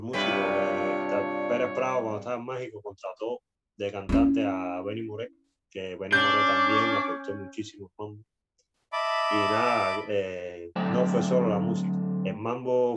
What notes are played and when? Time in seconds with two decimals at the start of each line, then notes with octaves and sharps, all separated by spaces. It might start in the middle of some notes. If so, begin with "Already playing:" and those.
0.13 G2 C3 D4 F4 B4 C#5
4.09 C#4 E4
6.12 C#4 D4 C#6 D6 G6
8.93 D#5 E5 A5 B5 D6
10.76 D3 F#3 A3 C4 C5 D5